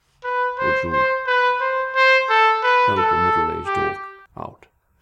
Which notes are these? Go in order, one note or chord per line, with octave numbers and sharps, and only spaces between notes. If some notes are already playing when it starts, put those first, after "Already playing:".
B4
C5
C5
B4
C5
C5
A4
B4
A4
G4